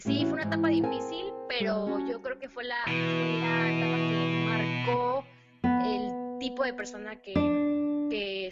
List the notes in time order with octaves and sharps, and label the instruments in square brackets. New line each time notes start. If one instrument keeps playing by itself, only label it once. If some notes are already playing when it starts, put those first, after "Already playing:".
[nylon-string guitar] A2 G3 A3 C#4 E4
E3 C#4 D4 E4 F#4
G#2 E3
C4 G#4 A#4 C5 G#5 A5
G3 G4 A4
C#4 F#4 A5
[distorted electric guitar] B2 [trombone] E3
[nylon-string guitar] B3
D4